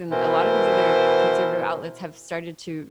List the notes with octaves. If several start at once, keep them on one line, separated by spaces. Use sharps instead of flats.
B2 E3 A#4 C5